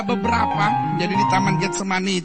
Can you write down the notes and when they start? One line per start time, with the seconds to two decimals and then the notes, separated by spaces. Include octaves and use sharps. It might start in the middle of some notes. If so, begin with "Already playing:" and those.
Already playing: G5
0.09 G3
0.23 F2 A#5
0.37 C#4 G#5
0.51 D#3 G5
0.63 G#5
0.69 C3
0.83 D#3
0.99 G#3
1.14 C3 A#5
1.22 C6
1.28 C3 A#5
1.45 D#3
1.59 F4